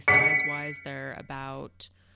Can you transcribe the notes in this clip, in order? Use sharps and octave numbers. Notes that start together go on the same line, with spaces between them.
B6 C#7